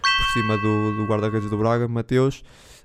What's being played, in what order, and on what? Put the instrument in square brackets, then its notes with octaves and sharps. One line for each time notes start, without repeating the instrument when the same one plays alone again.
[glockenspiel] C#6 G6 B6 E7 G7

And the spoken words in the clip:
por cima do, do guarda-redes do Braga, Mateus.